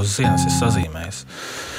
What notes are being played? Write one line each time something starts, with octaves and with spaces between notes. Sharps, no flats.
F2 C#3 F3 C4 G#5